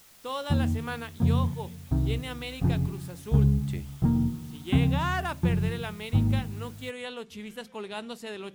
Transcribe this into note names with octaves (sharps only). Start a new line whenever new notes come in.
F2 D#3 A#3
F2 C#3 F3 A#3
C2 C3 D#3
F1 F2 C#3 F3
C#2 C#3 G#3
F1 F2 D#3 A#3
D#2 C#3 F3 C4
F#1 F#2 F3
G#1 G#2 D#3 A#3